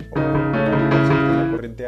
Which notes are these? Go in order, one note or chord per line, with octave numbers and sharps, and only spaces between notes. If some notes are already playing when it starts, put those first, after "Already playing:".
C#3 D#4
C#3
A3 C#4
D#4
C#3
E4
C#3 E4
C#3
E3